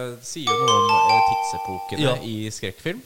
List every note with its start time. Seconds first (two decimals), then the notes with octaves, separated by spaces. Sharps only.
0.47 A#4 F#5 D6
0.68 C6
0.89 A5
1.09 G5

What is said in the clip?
sier jo noe om eh, tidsepokene Ja. i skrekkfilm.